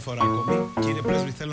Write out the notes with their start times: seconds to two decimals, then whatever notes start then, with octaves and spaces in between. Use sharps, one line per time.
0.21 A2 C#6
0.48 F#3 A#3
0.77 A2
1.05 F#3 A#3